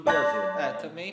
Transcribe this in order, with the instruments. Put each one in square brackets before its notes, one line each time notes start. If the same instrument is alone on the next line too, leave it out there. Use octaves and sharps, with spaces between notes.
[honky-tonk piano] D5 A5 C6 F#6 G#6 A#6